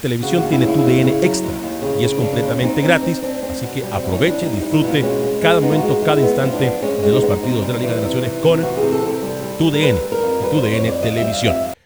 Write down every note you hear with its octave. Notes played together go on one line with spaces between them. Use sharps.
C#3 F#4
D#2 F#4
E4
C#3
E4
D#2
C#3
F#3
D#2
D#2
C#3
C#3
C#3 D4
D4
D#2 C#4
C4 D#4
C4
C4
C4 D4
C4
B2
G3
C4
E2
C#4
G3
D4
G3 D#4
G3 D#4
E4
B2
F4
G#3 C#4
G#3
G#3
B3 D#4
F4
G#3 F#4
G#3
E4
B3
F3
D4
B3
G#3 C#4
G#3 C#4
D#4
B3
D#4
C3
G3
E3
C3
E3
C3
E3 F#4
G#4
C3
A4
C3
A4
G3
G3
G3
A#4
D3 B4
G3
A#4
F2
G3 B4
C5
F2
C#5
F2 D5
F2 D#5
G3 E5
F5
F2 E5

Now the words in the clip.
Televisión, tiene tu DN Extra y es completamente gratis, así que aproveche, disfrute cada momento, cada instante de los partidos de la Liga de Naciones con tu DN y TUDN Televisión.